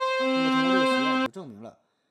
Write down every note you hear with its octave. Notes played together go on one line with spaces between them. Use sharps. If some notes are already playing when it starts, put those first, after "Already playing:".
Already playing: C5
C4
C4